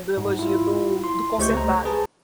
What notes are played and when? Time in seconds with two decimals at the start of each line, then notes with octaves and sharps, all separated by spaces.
0.17 G#2
0.39 E4 F4
1.04 C6
1.39 C#2 A3 G4 C5 C#6 G6
1.57 A#5
1.85 G#4 B4 A5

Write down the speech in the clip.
Do elogio do, do conservada.